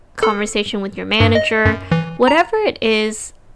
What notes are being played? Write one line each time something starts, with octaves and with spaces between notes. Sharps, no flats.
A4
G2
D#5
F#2
E3
A#5